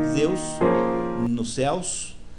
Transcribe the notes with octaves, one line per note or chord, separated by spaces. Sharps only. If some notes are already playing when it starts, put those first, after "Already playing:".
Already playing: D#3 A#3 D#4
F3 A#3 C#4 G#4 C5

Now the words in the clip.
Zeus nos céus,